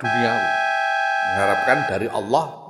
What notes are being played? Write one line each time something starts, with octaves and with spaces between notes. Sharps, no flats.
E5 G5 G#5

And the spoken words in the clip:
duniawi. Mengharapkan dari Allah